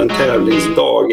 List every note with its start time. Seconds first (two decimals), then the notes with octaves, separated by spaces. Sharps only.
0.10 F#3 G#3
0.32 F#3
0.51 E3 G#3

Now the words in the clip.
en tävlingsdag